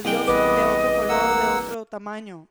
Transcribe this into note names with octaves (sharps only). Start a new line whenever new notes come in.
C2 G#3 G5
A1 B3 B4 D#5 D6
A#3 F#5 E6